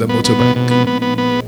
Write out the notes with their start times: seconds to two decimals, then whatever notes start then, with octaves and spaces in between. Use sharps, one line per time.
0.09 B3
0.25 B3
0.40 B2
0.56 B2
0.71 B3
0.87 B3
1.02 B3
1.18 B3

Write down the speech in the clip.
a motorbike.